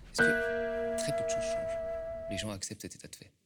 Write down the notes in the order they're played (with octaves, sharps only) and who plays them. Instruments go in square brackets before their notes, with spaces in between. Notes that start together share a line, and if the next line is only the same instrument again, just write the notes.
[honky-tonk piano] A#3 [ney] E5 [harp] F#6 G6 B6